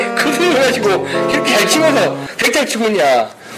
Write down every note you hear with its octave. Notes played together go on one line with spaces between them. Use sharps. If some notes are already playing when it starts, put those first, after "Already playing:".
Already playing: G3 A#3
E3
F#2
C#3
F3 A3
F3
C#3